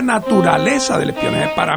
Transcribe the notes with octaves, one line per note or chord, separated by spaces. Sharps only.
C4
D#4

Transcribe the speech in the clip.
naturaleza del espionaje para